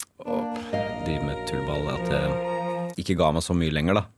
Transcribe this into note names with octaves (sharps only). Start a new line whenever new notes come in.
A#3 D4
A#1 F#2 A#4 D#5 F5
F3
A#5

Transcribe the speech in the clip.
og drive med tullball, at det ikke ga meg så mye lenger, da.